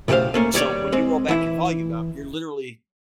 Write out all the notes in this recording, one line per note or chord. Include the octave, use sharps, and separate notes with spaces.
B1 A2 C#3 G4 C5 F5
A3 A#3 C#4
D#2 G3 C#5 D5
G#3 C4
E3 E4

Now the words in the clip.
so when you roll back your volume knob, you're literally